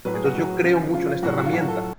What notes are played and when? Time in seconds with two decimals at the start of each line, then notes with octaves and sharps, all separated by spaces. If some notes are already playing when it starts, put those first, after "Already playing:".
0.05 A2 F#3 B4
0.14 G#4
0.25 F#4
0.34 A2 F#3
0.63 C#3 F3
0.94 C#3 F3 F4
1.08 F4
1.22 A2 F#3 F#4
1.38 F#4
1.46 F4
1.52 A2 F#3 F#4
1.68 A4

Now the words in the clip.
Entonces yo creo mucho en esta herramienta.